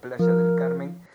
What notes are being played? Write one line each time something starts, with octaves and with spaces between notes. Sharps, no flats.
F3 A#4